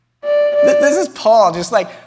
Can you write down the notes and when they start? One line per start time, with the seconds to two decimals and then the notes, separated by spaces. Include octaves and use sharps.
0.24 D5
0.56 D5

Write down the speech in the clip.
This is Paul, just like